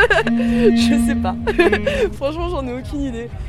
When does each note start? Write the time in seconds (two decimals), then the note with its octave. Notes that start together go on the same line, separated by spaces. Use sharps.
0.22 A#3
1.61 G#3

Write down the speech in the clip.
je sais pas. Franchement, j'en ai aucune idée.